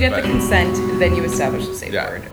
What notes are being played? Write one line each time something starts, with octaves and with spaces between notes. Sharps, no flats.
G#2 B2 G3 F#4